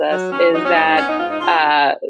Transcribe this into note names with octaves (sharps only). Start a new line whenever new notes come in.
F#3
D#2 C#4
F#3 D#4
C#4
G#2 D#4
D#4
B3 C#4
D#4
G#2 F4
D#4
C#3 F4